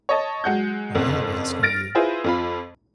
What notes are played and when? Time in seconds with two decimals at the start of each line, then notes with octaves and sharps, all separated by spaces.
0.09 C#5 D#5 A5
0.44 F#3 G#3 F#5 G6
0.94 F#1 F2
1.63 F6 A6 A#6 D7
1.95 E4 F4 G#4 B4 C5
2.24 F2 F4 B5